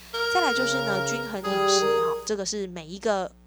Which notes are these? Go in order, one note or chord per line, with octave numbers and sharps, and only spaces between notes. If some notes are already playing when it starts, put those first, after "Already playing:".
A#4
C#3
G3 G#4
A#4